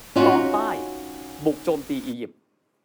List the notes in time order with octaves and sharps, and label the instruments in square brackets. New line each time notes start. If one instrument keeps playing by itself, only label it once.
[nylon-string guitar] C#4 D#4 F4 F#4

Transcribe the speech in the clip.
ตอนใต้บุกโจมตีอียิปต์